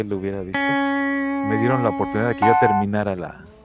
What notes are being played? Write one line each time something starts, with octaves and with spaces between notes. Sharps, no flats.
C#4
F#5 A5 C6